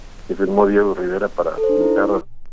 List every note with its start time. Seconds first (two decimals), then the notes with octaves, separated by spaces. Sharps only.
1.58 A4
1.64 C5
1.69 D4
1.75 D#4
1.81 E4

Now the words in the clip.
que firmó Diego Rivera para pintar